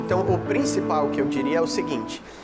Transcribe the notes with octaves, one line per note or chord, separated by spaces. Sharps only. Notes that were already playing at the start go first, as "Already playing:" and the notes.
Already playing: E3 A3
A2
A2
D4
A3
A3
D4
D3
B3
B3
B3
E4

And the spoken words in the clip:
Então, o principal que eu diria é o seguinte: